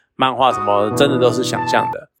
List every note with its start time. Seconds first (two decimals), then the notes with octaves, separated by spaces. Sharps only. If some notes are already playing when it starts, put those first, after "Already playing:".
0.51 F#4 D#6
0.91 B2 E3 D4
1.56 A5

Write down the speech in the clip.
漫画什么真的都是想象的。